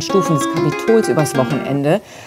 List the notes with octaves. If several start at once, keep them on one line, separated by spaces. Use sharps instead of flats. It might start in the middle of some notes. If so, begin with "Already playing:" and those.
Already playing: E4
C#4
C#4
E4
F4
G#4
G4
G4
G4
A#3
G3